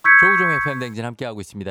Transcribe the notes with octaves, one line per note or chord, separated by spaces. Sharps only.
C#6 E6 G6 G#6 B6 C#7